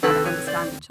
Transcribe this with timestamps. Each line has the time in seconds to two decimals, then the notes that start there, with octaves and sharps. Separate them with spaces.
0.03 C3 D#3 G3 C4 A4 B4
0.25 B4 C#5
0.47 C5 D5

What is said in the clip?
better understand each